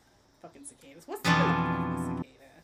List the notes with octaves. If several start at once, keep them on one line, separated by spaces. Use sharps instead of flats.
F2 B2 E3 D4 F4